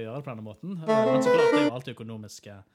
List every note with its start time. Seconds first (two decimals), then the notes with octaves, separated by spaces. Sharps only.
0.88 A3
1.06 C4
1.25 B4
1.38 A#4
1.52 D4